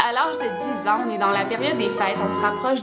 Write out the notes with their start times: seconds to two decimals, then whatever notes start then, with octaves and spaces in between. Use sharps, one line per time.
0.24 B4
0.40 G#5
0.60 D4
0.96 F4
1.33 C3
1.58 B2
1.79 A#4
1.97 D#5
2.16 F#2
2.38 G#4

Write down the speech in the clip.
À l'âge de 10 ans, on est dans la période des fêtes, on se rapproche